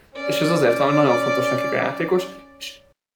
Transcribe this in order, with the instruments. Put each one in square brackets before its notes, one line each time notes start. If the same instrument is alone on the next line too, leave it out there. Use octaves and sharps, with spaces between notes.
[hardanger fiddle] C#4 D5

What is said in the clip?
És ez azért van, hogy nagyon fontos nekik a játékos, és